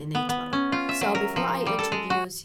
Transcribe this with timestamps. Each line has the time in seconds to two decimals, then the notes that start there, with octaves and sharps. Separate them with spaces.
0.15 B3
0.29 B3
0.53 C#4
0.72 F4
0.89 E5
1.01 F#3
1.15 A#4
1.36 F3
1.66 G3
1.79 A4
1.92 G#3
2.10 F#4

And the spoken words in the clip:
إنه يتمرن. So before I introduce